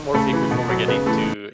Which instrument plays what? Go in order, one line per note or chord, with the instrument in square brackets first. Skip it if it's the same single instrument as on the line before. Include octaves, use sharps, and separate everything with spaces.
[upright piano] C#3 A3 A4
E3
B2
F#3
C#3 B3 B4
E3 A3 A4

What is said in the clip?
more thing before we get into